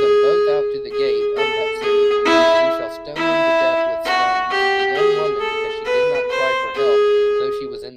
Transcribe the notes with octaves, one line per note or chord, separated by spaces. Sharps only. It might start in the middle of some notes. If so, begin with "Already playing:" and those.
Already playing: G#4
G#4
A4
G#4
E4
E4
F#4
G4
G#4
A4
B4
C5
G#4